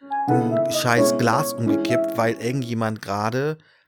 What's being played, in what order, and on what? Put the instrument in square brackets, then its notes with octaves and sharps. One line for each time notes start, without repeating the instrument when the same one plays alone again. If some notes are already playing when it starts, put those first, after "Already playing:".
Already playing: [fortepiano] C#4
[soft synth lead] G#5
[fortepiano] C#3 E3 B3 D#4 A4 [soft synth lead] F#5
[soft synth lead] E5
D#5
[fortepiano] B2 G#3 C#4 E4 [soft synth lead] C#5
[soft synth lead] C#5
[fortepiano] E3 G#3 C#4
[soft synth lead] E5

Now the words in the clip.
ein scheiß Glas umgekippt, weil irgendjemand gerade